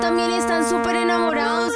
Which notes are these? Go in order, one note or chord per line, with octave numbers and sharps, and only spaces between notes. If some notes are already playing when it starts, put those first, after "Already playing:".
Already playing: A#3
A#3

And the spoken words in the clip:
también y están súper enamorados.